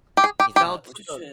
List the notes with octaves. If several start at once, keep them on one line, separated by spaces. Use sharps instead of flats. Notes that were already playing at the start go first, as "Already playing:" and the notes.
G4
G#4
G4
G4